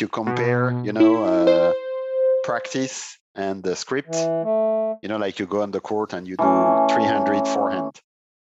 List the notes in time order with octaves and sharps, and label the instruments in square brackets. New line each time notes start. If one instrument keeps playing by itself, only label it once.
[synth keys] B2
E4
C5
[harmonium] E3
A3
[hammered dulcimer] E3 A3 C#4